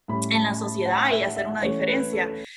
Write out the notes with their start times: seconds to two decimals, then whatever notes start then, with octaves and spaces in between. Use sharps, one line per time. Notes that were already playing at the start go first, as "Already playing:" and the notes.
0.08 A2 G3 C#4 B5
0.35 A5
0.86 F#5
1.11 E5
1.36 E5
1.62 E3 A3 C#4 C#5
1.87 B4
2.13 A4